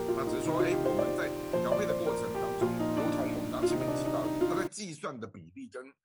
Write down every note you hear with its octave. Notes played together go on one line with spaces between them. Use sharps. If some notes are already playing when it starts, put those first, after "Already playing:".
Already playing: A#2 F3 G4 A#4
F4
D#4
C3 D#3 D#4
F4
G4
C5
D5
A#2 F3 C5
D5
C5
A#4
G4
A#2 F3 F4
D#4
D4
F4
D#3 D#4
C3
D#4
D4
D#4
D#4
F4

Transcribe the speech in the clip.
那只是说，诶，我们在调配的过程当中，如同我们刚刚前面提到，它在计算的比例跟。